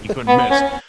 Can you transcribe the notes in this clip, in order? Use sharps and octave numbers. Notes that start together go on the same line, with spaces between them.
B3
C#4